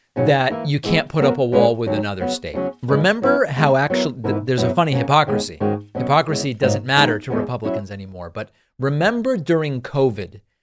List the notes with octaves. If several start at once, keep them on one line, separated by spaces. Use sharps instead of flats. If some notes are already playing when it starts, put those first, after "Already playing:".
D#2 C#3 F#3 C#4
E3 A#3 E4
E3 G#3 B3 E4
F#3 B3 F#4 A#4
A#2 G#3 C#4 G#4 B4
D#2 C#3 F#3
C#3 F#3 B3
E2 C#3 F#3 C#4
A#2 G#3 D#4 G#4 B4
F#3 B3 E4 B4
B2 G#3 B3
F#3 B3 E4 A#4
G#2 E3 B3 E4 A#4
F#2 C#3 F#3 B3 E4
C#3 F#3 A#3 C#4
D#2 D#3 G#3 B3
G#2 D#3 G#3 C#4 F#4
B2 F#3 C#4
E2 C#3 E3 G#3
G#2 F#3 A#3 D#4
D#3 G#3 B3 D#4
E2 B2 G#3 B3
F#3 C#4 E4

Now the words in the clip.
that you can't put up a wall with another state. Remember how actually th- there's a funny hypocrisy. Hypocrisy doesn't matter to Republicans anymore, but Remember during COVID